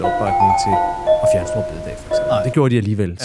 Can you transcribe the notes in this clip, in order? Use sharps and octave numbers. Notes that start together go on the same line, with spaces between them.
F4 C5 F5
G5
A5
G5
F4 C5 F5
D#5
F4 C5
F4 C5 D#5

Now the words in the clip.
opbakning til at fjerne stor bededag, for eksempel. Nej. Det gjorde de alligevel, ja.